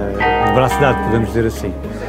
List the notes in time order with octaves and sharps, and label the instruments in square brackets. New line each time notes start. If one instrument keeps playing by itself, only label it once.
[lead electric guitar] G#2 D#4 [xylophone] A#4 F#5 A5 [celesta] B6
[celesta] G5 D#6 A#6
[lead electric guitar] G3